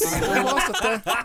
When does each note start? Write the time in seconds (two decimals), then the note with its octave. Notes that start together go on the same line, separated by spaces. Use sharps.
0.04 E3
0.11 F3
0.19 D#3
0.26 G3